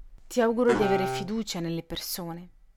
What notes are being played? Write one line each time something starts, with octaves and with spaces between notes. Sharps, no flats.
B2
G#2
C3